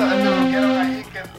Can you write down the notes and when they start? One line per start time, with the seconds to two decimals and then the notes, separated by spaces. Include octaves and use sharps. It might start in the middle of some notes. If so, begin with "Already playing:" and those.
Already playing: C4
0.46 C4